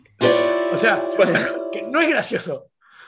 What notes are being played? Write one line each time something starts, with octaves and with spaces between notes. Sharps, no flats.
E4 F4 G4 A#4 C#5 D5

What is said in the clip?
O sea, Bueno. que no es gracioso.